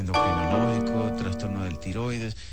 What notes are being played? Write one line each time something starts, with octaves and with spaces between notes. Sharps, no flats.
C#2 D3 D#3 D5 F#5 A5 C#6 D6
E3 G3 A#3 D#6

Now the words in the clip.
endocrinológico, trastorno del tiroides